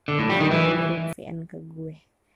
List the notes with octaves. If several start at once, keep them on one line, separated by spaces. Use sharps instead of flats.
D3
A2
G3
D#3
E3